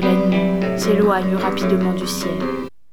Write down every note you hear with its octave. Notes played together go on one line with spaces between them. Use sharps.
F#3 G3 B3 C4 G4 D5
E3 G3
A2 C3
F#2 A2
E2
F#2
A2
E2 G2
F#2 A2
F#2
E2
F#2
E2 C4 G4 C5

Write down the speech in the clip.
la nuit s'éloigne rapidement du ciel,